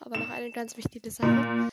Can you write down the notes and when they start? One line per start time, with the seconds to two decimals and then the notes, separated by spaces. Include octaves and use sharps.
0.15 E7
1.22 A#2